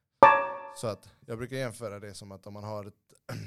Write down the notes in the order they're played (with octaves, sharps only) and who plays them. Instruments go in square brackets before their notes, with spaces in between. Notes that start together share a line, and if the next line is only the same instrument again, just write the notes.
[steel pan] C#5 A5 A#5 D6